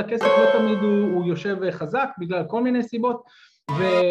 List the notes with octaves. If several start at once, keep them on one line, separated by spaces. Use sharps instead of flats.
A4 C5 C#5
A3 D#5 F5 B5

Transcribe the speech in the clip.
הכסף לא תמיד הוא, הוא יושב חזק בגלל כל מיני סיבות, ו,